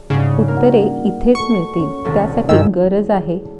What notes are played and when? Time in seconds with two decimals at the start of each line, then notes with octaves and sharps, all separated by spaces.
0.10 G#2 C#3 G3
0.48 A#3 A#4
1.35 C#6
2.04 D#1 C2 A4
2.49 G1 G2 D#3 G#4 E6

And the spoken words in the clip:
उत्तरे इथेच मिळतील. त्यासाठी गरज आहे